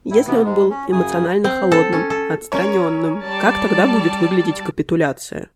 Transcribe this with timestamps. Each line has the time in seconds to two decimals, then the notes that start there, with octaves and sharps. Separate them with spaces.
0.10 A2 E4
0.27 C3 E3 B3
0.44 G#2 G#3
0.70 C#4
0.92 F#2 C#3 G#5 D#6
1.44 C4
1.72 A4
1.93 C#4
2.10 A4
2.52 C#4 A#4 C#5
3.24 G3 D5 A5